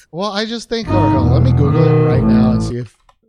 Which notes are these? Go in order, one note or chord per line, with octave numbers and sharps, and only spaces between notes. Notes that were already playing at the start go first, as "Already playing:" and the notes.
G#1 D#4
E2 B2
B2 D#3
A1 A2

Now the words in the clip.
Well, I just think, or hell, let me Google it right now and see if